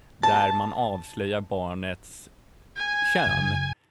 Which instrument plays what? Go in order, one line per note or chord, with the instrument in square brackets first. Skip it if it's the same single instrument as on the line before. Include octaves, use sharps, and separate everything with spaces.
[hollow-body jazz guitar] A5
[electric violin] G#5
[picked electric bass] F#1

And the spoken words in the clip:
där man avslöjar barnets kön,